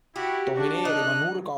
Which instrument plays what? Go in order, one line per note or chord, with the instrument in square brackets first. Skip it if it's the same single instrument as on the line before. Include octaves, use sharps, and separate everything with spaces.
[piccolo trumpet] E4 [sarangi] F#4 [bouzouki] G4
[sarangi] D4 [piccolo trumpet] F#4
[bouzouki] D#4 [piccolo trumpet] F#6